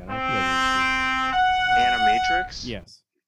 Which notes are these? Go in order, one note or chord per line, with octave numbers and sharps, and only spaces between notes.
C4
F#5